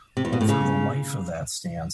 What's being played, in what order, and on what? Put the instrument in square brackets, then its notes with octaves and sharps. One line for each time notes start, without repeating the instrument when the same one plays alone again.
[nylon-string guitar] C3
E2
B2
A2
C#3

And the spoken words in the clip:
over the life of that stand.